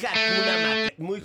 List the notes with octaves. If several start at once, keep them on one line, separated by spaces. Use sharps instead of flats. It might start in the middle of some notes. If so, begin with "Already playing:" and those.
A3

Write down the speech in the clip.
Hakuna, muy